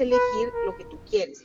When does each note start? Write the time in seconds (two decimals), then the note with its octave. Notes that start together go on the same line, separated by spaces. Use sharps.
0.12 B4
0.53 A#4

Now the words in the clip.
elegir lo que tú quieres.